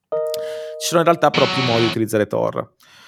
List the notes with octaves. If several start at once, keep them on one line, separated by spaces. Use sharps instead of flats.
A#4 D#5
E2 F#3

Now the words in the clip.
Ci sono in realtà però più modi di utilizzare Tor.